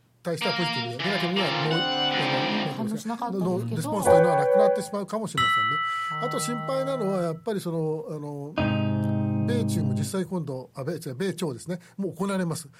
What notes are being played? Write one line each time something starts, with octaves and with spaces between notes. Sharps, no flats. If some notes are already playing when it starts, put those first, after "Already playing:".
A#3 F5
E3 F4
A#2 A#3 C4 F4 A4
D3 G3 C4 F#5
G#2 F3
B4 C#5 G5
E6 B6 F#7
G#2 C3 D#4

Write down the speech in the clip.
対してはポジティブで、ネガティブにはノー、あの、うん、反応しなかったのレスポンスというのはなくなってしまうかもしれませんね。あと心配なのは、やっぱりその、あの、米中も実際今度、あ米米朝ですね、もう行われます。